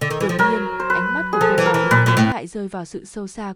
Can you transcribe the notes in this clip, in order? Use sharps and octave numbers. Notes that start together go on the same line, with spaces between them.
D3
D#3
E3
F3
F#3 A#4
C5
B4
G#4
F3 A4
E3
A#4
E3
A#2 B4
A#2 B4
A2